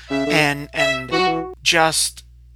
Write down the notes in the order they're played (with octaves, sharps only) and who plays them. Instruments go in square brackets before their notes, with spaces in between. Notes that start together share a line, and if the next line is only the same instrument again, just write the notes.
[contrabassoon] C#3 [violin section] E5
[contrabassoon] D3
[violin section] E5
[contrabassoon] E3 [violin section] F#4
[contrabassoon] F#3
E3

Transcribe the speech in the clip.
and and just